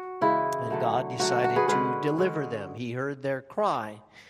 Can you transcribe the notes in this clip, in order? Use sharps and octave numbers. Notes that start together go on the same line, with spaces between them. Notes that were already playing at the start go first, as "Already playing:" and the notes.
Already playing: F#4
C#3 E3 G#3 E4
D3 F#3 A3
D3 F#3 A3 F#4
F#4
F#4
G#4 B4
D3 G#3 C#4 G#4 B4
D3 G#3 C#4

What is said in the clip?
And God decided to deliver them. He heard their cry,